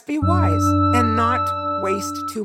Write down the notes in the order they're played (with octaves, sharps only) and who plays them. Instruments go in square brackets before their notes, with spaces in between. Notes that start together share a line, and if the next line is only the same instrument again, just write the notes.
[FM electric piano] F#2 [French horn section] D4 [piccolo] E6